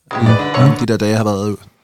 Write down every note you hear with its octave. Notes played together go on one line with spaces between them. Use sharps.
C#3 G#3 G4
B4 D5
D3
F#3 C#5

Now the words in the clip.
Mm. I parken. De der dage har været